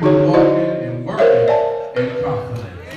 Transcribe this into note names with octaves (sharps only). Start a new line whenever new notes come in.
D3 D#4 F#4 G#4 C#5
E4 F#4 C5 D5 D#5
A#4 C5 C#5 E5 F5
D5 G#5 A5
B4